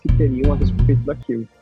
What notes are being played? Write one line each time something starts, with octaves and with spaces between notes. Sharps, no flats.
A#2
F#2
F#2
A#2